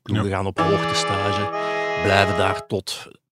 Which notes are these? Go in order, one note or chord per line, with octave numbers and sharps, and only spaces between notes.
E3 G#4 D5
G#4 D#5 E5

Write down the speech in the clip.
Ploegen ja. gaan op hoogtestage, blijven daar tot